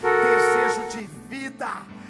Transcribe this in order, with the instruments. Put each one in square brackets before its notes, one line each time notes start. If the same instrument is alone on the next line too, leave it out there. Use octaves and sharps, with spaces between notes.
[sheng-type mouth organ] F#4 A4 A#4